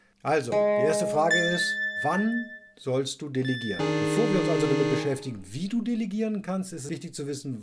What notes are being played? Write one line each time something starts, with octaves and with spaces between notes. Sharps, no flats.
G#3
A6
A6
D#3 D4 G#4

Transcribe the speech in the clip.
Also, die erste Frage ist, wann sollst du delegieren. Bevor wir uns also damit beschäftigen, wie du delegieren kannst, ist es wichtig zu wissen,